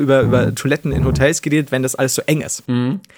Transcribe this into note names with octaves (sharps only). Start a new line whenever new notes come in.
A2 E3 G#3 C4
D2 C#3 E3